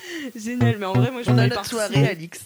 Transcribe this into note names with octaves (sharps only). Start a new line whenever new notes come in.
A#2
B2
B2
C#3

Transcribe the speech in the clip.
Génial, mais en vrai, moi, je On a notre participer. soirée, Alix.